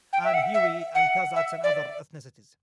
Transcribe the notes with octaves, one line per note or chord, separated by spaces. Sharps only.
G5
E5
F#5
E5
F#5
E5
D5